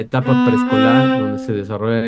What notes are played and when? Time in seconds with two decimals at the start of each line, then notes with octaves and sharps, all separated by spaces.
0.23 B3
0.69 C4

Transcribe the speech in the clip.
etapa preescolar, donde se desarrolla